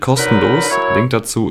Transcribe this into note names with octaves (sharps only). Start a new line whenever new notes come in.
D3 F#3 D#4 A#4 B4
F#3 E4 A#4 C#5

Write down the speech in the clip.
kostenlos. Link dazu